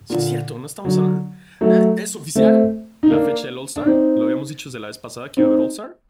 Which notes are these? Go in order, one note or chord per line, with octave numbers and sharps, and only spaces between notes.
A#2 D3
D3 F#3
F#3 A3
A3 C4
D#4
A#3 D4
D4
C4 D#4
C4 D#4